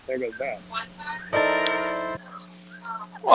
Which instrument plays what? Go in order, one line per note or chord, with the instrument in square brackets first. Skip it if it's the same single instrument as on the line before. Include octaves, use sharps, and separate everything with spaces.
[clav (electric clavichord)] D#4 A4 D#5 [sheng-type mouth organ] E4 C5 [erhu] A#4 [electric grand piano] D5 A6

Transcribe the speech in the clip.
there goes that. well,